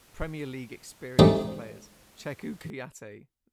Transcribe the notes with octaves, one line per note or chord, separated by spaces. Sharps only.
G#2 G3 A3 C4 D4 G#4